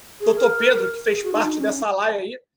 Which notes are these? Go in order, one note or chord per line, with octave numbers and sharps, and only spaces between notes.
G#4
A#4
G#4
F#4
D#4
D#4
C#4